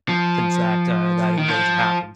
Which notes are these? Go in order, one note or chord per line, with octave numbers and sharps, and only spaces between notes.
F3
D#3
F3